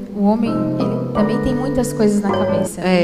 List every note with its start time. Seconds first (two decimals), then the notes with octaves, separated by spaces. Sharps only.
0.46 C3 F3 D#4 E6
0.80 E3 B3 A#4 D#5
1.15 G#2 D3 B4 D5 A#6
2.29 G#1 A#3 F#4 G4 C#5
2.49 A2 G3 A3 D4